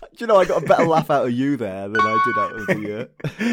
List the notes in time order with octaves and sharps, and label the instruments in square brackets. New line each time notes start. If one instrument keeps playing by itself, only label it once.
[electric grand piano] C#6 F#6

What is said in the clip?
do you know, I got a better laugh out of you there than I did out of the